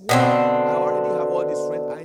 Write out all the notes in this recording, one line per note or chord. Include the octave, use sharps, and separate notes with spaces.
B2 D3 C4